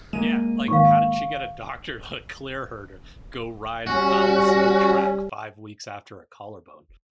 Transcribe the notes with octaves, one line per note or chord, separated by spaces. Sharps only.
G#3 A#3 D#7
G#2 D#3 F5 C#6
G3 C#4 F#4